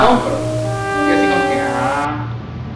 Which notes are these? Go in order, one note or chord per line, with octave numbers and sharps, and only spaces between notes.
D#4
G4
D4
C#4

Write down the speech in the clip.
los compro. Y así como que, ah.